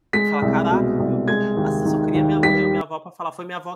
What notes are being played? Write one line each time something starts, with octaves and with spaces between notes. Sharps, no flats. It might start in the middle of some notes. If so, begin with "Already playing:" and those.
G#3 B6
C2
B2
C2
G#3 G#6
D#2
D#3
D#2
G3 B6